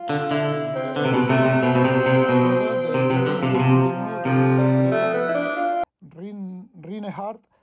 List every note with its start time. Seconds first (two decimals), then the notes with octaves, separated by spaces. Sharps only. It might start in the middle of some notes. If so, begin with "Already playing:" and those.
Already playing: F4
0.09 D3
0.31 D3 E4
0.54 E4
0.75 C4
0.96 D3 B3
1.05 C3
1.14 B2
1.29 C3 A3
1.45 C3
1.63 B2 C4
1.75 B2
1.85 C3
2.06 C3
2.29 B2
2.94 C3 C4
3.10 C3
3.16 B3
3.26 D3
3.38 C3 F3
3.55 B2
3.59 C3
4.25 C3 F3
4.58 G3
4.91 A3
5.14 B3
5.28 E4
5.35 D4
5.57 F4